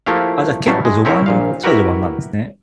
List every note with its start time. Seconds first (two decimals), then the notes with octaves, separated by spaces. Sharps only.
0.06 F3 A3 A#3 E4 G4 F5
0.67 A1 F#3 G3 A3 E4 F5
0.85 G#3
1.05 C4 C#4 E4 A#4 C5 C#5
1.26 A#1 A#2 F5
1.63 E4 F#4 G4 A#4 B4 F#5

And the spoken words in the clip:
あ、じゃあ結構序盤っちゃ序盤なんですね。